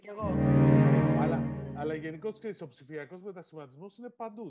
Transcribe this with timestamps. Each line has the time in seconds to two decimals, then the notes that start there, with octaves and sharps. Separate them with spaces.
0.23 D#2 C#3 G3 A#3 D#4